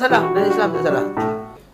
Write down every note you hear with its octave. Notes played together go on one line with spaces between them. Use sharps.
E3 G4
F#4
G3 D4 G4
F#4
E3
F#4
G3 D4
A2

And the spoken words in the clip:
salah. Dalam Islam tak salah.